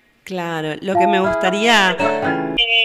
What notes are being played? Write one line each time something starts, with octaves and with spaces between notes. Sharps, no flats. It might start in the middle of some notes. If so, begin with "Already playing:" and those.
F4 F5 A5
E4 G#4 E5 F6
D3 A3 A4 C#5 A#5 E7
C#3 E3 F4 G5